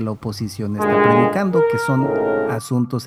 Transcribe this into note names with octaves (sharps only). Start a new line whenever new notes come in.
A#2 D3 D#3 G3 G#3
A#4
C#2 A2 C3 D#3 A3 A#4